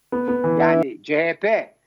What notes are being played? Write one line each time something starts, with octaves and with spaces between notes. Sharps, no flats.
B3
B3
E3
E4